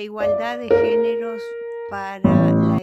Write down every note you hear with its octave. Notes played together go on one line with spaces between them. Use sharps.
D5
A#4
A1